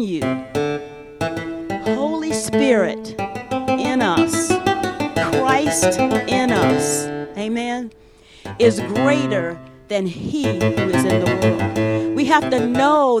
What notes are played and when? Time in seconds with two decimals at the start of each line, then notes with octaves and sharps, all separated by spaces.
0.22 C3
0.55 D3
1.21 E3
1.37 E3
1.70 G3
1.86 A3
2.30 A3
2.53 A3
3.19 G3
3.35 B3
3.51 C4
3.68 C4
3.84 D4
4.01 D4
4.17 E4
4.33 E4
4.50 F#4
4.66 G4
4.83 F#4
5.00 D4
5.16 E3
5.33 D3
5.49 D3
5.66 E3
5.82 F#3
5.99 C4
6.11 A3
6.15 B3
6.31 G3
6.48 E3
6.56 D3
6.62 C3
6.70 D3
8.45 G2
8.62 A2
8.79 B2
8.95 C3
10.44 A2
10.61 A2
10.77 B2
10.93 C3
11.10 A2
11.26 B2
11.42 A2
11.59 G2
11.76 A2
12.42 C3
12.58 D3
12.75 E3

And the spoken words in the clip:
you, Holy Spirit in us, Christ in us, amen, is greater than he who is in the world. We have to know